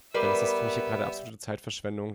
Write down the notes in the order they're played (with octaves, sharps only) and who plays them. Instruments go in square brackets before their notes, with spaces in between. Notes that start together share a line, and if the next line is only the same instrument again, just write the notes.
[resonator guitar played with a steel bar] G3 B4 D5 [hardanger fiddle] B3 E5 [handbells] A#4